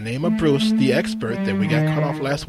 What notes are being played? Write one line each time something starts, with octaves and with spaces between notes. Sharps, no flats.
A3
G3
D#3